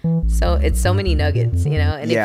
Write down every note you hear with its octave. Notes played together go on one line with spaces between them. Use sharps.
E3
A1
C#2
A#1
G2
C#2
F2
A#2
F2
D3
F2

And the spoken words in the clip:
so it's so many nuggets, you know, and Yeah.